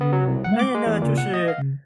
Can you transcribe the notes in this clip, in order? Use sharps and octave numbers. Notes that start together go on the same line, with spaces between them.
B3
F#3
C2
F#5
D6
G#3
E2
A#2
F#5
D#5
F5